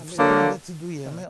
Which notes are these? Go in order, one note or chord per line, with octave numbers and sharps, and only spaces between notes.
D3 F#3 A#3